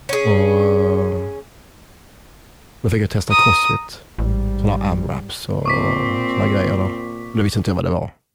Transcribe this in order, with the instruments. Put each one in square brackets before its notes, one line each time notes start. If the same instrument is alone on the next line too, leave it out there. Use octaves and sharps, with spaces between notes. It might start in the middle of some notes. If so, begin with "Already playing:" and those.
[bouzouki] C#4 G#4
[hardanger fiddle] A#5 D#6
[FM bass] A1 [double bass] G#2 G3
[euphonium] A#2 [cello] C4 [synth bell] C#6 D6 B6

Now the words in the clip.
och eh, Då fick jag testa crossfit. Sådana AMRAPs och sådana grejer. Då. Men det visste inte jag vad det var.